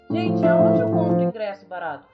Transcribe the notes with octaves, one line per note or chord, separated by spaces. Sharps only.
A2
F3
F3 E5
A2
A2
F3
F3